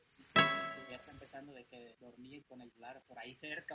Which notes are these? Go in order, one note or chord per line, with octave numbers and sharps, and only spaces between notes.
C#5 E5